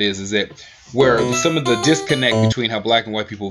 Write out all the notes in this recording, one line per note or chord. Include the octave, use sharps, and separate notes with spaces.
C#2
B2
E5
F4
G4
D5
A2